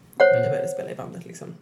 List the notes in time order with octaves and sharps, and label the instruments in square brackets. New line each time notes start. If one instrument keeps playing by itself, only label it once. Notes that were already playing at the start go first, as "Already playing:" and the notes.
[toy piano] C5 C#5 F#5